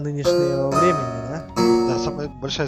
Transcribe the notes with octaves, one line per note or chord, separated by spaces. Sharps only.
F3
F#2 D#5
A#2 F#3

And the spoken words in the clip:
нынешнего времени, да? Да, самая большая